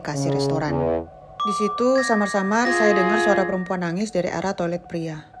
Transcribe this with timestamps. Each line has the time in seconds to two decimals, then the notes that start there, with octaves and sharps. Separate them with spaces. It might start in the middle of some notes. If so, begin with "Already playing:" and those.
0.13 C#3
0.68 E2
1.40 D6
1.96 G#6 A#6
2.65 F4 G#4 A#6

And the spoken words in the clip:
kasir restoran. Di situ samar-samar saya dengar suara perempuan nangis dari arah toilet pria.